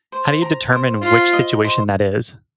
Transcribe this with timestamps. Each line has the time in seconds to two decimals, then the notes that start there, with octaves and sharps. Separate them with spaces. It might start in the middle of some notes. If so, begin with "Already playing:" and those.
0.12 C5
0.42 A#5
0.72 C5
1.03 F4 C5
1.33 D#5
1.65 C5